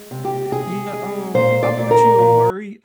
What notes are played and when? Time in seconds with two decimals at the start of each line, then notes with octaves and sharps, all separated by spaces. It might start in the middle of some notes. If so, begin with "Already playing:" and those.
Already playing: G#3
0.11 C3
0.25 G4
0.52 C3 G#4
0.93 G#3
1.34 A#2 C5
1.63 D5
1.77 A#2
1.91 A#4
2.18 A#2